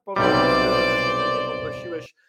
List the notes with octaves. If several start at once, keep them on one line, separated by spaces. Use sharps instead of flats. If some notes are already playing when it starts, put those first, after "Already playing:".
B1 C3 G3 C5 D5 D6